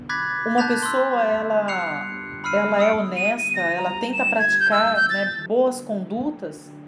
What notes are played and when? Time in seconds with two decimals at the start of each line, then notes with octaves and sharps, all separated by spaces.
0.09 B5 D6 F#6 G#6 A6 B6
0.58 A5 F#6 G6 A6 B6 F7
0.83 C6 E6
1.68 E6 F#6 C7 C#7 F7
2.44 B5 E6 F6 C7 D#7
2.79 D#6 E6 C#7 D7
3.17 D#7
3.38 D#7
3.55 A#6
3.78 A#5
4.13 E7
4.39 G#6
4.60 G6
4.72 E6
4.96 G6
5.10 A6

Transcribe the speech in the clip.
uma pessoa ela ela é honesta, ela tenta praticar né, boas condutas